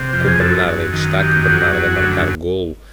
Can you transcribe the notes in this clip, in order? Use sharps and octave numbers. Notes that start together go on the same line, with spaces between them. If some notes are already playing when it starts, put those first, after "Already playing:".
Already playing: C3
F2
G#4
F#2 A4
F#2
D#3
F#2 G4
F#3
F#2
D2